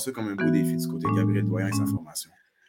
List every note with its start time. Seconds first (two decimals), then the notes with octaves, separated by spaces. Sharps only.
0.38 E3 B3 F#4
1.05 A2 G#3 D4
1.72 G#2 G#3 C#4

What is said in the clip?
ça comme un beau défi du côté de Gabriel Doyen et sa formation.